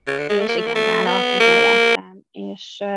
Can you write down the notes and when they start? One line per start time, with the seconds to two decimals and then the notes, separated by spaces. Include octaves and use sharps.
0.07 C#3
0.19 D3
0.29 G#3
0.40 A3
0.49 A#3
0.58 A3
0.66 A#3
0.75 A3
1.06 B3
1.40 A#3